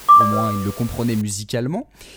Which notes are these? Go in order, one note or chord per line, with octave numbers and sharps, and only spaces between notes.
D6
D5
B4